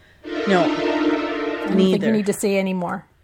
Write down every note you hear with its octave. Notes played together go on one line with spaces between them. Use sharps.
D4 D#4 F4 A4 A#4 E5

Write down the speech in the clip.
No, I don't think you need to say anymore.